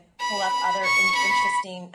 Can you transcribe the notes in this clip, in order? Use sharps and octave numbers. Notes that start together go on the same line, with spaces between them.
B5
C#6
B5